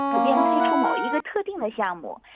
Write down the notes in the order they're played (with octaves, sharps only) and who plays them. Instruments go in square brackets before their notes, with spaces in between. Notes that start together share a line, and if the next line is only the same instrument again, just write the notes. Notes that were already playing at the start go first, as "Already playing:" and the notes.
Already playing: [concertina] C#4
A#3
E4
F#5
A#4